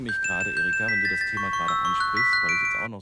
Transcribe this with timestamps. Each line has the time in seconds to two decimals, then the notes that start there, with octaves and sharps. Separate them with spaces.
0.09 G6
0.24 E7
0.41 E7
0.57 G6
0.73 E7
0.88 B6
1.05 A6
1.21 A6
1.37 C#6
1.53 C#6
1.68 E6
1.85 C#6
2.00 F#6
2.17 B6
2.33 F#6
2.49 D7
2.65 D7